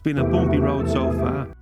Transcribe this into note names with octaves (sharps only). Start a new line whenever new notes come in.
E2 C3 E3 A3 G4
F#4
G4
E2 C3 E3 A3 A4
G#4
G#4
G4